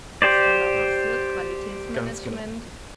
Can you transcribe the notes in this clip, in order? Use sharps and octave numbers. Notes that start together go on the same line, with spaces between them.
G4 C5 D5